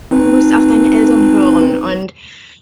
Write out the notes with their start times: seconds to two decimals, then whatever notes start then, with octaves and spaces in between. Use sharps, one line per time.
0.11 C4 D#4 B4